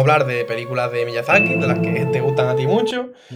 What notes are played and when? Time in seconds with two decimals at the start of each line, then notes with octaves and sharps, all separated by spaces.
0.04 C#5
1.31 A2 E3 F3 E7
1.95 A4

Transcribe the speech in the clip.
hablar de películas de Miyazaki, de las que te gustan a ti mucho,